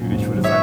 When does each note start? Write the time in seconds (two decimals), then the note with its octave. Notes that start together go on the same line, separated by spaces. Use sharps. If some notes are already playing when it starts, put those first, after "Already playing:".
Already playing: A#1 F#3 C#4
0.12 G#2
0.34 F#3
0.44 C#5 E5